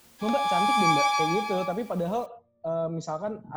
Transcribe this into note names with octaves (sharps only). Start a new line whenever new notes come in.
G#5 D6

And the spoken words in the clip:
mbak cantik deh mbak kayak gitu tapi padahal eh, misalkan